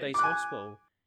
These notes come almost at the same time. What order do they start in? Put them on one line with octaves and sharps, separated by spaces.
D6 F#6 G#5